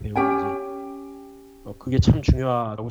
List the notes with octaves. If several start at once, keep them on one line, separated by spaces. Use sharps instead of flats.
C#4 G4 G5 G#5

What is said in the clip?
배우는지 어, 그게 참 중요하다고